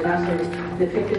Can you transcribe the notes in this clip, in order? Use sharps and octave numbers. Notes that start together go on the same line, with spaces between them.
F3 F4 G5 F#6